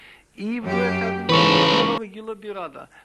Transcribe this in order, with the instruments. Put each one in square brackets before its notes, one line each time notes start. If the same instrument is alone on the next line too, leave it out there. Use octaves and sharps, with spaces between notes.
[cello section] F#2 G4
[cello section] G#2 C#3 [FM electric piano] E3 C#6 [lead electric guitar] A4 B4